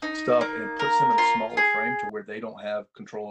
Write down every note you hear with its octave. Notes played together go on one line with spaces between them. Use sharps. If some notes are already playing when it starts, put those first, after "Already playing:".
D#4
A#3
A#4
F4
G#4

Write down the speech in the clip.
stuff, and it puts them in a smaller frame to where they don't have control